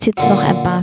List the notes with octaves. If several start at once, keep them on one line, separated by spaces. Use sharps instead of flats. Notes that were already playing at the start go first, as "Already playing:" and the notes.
A#2 D3 F#3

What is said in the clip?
es jetzt noch ein paar